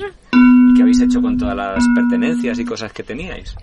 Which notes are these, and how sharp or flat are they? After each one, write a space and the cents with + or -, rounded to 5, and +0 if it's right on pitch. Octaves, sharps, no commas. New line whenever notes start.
B3 +15
B3 -40